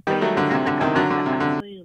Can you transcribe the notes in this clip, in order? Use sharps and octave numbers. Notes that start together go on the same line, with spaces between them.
D#3 G3
F#3 A3
D3 F#3
C3
D3
C3 D#3
D3 F#3
D3
C3
D3